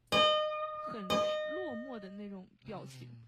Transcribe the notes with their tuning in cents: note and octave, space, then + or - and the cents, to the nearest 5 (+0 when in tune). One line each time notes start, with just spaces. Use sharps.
D#5 -30
D#5 -25